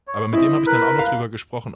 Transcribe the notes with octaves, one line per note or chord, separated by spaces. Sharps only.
C#5
C4 E4 D#5
A#4 B4 B5
F5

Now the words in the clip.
Aber mit dem habe ich dann auch noch drüber gesprochen.